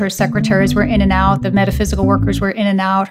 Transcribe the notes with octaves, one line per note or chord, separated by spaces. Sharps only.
D3 A#3
D3
A3
D3
B3
F1
C#3
C#2
C#2
C#3
B2
B2
C#2
C#2
G#2 C4
A1 C#4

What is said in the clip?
her secretaries were in and out, the metaphysical workers were in and out.